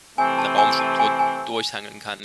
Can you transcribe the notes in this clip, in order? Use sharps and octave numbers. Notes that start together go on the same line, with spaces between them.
C3 E3 A3 C4 G#5
A5
G#5
A5
G#5
G#5